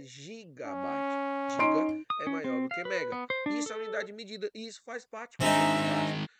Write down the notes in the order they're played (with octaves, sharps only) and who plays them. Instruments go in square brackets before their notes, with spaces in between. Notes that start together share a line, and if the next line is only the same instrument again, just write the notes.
[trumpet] C#4
[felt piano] D#4 C6 D7
[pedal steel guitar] D#6
C#4
C4
F5
B4
B3
C5
D4
A4
[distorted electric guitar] D#3 G#3 [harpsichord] C4 D#4 [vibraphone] D4 G#5 A#5 [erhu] E5